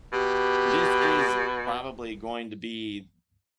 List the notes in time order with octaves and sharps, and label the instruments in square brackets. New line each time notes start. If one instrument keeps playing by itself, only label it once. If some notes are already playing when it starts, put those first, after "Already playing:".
[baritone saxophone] B2 [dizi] G4